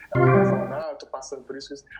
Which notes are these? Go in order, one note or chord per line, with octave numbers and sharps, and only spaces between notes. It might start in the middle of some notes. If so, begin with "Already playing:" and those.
C3 F4
G4
G3